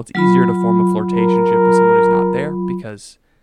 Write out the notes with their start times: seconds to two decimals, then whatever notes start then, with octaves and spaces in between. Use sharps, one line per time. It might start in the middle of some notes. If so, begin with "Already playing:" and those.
0.15 F#3 F4 B5
1.14 A#4